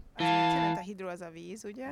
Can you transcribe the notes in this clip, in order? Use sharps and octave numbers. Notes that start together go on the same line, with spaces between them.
E3 F5 A5